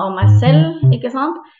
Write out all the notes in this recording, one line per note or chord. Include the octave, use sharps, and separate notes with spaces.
G#2
D#3
C3